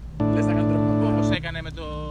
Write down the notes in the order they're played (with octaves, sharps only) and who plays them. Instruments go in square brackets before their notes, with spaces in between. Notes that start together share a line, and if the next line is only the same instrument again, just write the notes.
[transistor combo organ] A2 D4